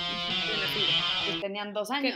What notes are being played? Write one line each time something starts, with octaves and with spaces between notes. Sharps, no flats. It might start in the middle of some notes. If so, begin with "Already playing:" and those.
Already playing: F3
F#3
E3
D#3
C#3
D3
E3
F3
F#3
E3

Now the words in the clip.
De nacido. Pues tenían dos años.